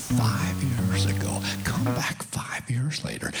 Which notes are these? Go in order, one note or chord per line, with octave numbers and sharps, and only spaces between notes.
B2
A2
G2
F#2
F#2
G2
A2
A2
B2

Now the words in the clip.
five years ago. Come back five years later.